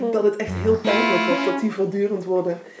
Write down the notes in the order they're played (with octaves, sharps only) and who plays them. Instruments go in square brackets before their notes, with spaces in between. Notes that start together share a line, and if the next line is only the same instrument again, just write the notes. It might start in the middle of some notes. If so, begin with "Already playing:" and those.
[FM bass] F#2
[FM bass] A3 [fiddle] E4 F4
[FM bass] C#4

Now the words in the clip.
Dat het echt heel pijnlijk wordt dat die voortdurend worden